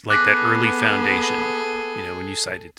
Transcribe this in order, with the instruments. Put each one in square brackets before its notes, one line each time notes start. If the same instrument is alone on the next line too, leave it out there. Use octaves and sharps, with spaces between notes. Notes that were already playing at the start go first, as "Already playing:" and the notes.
[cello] B3 [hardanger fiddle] G#4 A4 [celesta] D6 A#6 B6 [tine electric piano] F#6